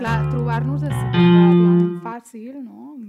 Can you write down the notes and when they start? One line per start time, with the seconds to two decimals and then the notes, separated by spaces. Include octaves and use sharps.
0.07 D2
0.90 B1
1.14 F3